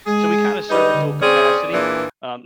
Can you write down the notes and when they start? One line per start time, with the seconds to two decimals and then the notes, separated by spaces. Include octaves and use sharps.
0.06 G#3 G#4
0.69 G3 D#4 B4
0.94 D3
1.22 C4 C#4 G#4 D5
1.73 A#2 E3 D4